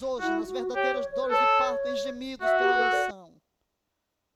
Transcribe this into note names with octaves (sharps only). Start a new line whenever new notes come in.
E4 F#4
F#4
G4 C#5
C#5
C#5
B4
A4 C#5
F#4 E5
G4
B4
A4
D5